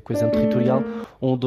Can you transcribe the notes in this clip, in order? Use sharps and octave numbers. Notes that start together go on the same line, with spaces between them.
D4
A3
A3
A#3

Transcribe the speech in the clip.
Coesão Territorial, onde